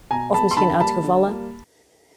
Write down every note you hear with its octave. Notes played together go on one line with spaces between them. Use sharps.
B2 G#5 A#5
G#3 B3 A5 B5
C6
D3 A5 B5
G3 A#3 A5 B5
D3
G3 A#3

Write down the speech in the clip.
of misschien uitgevallen.